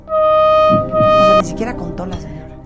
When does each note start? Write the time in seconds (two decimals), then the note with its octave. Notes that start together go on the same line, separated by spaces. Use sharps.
0.10 D#5
0.92 D#5